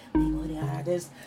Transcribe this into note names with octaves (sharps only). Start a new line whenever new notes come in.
G#1 D#4
C#3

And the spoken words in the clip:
big booty, uh, this